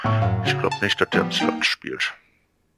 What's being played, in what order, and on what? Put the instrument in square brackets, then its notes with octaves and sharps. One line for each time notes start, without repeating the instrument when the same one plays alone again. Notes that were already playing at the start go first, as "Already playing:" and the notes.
[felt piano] A2 C#6
[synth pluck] F#2 [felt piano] F5
[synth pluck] C#3 F#4
A5
F3 G3 B3
A#3 D#4 G5